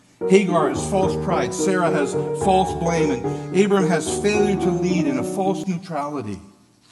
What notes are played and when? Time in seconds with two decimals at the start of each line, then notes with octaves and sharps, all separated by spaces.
0.21 F#3 A#4
0.48 D#3
0.57 F#4
0.62 G#4
0.75 D#2
0.97 G#4
1.03 D#2 A#4
1.30 F#3 B4
1.59 D#3 A#4
1.86 F#3 A#4
2.00 G#4
2.13 D3 A#4
2.27 A#4
2.41 D2
2.69 D2
2.86 B4
2.97 F#3 A#4
3.24 D3 G#4
3.51 F#3
3.79 D#3 A#4
4.06 D#2 F#4
4.34 D#2 F#4
4.57 F#4
4.62 F#3 F4
4.90 D#3 D4
4.98 D#4
5.05 D4
5.18 F#3
5.45 D#3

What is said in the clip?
Hagar has false pride, Sarah has false blame, and Abram has failure to lead in a false neutrality.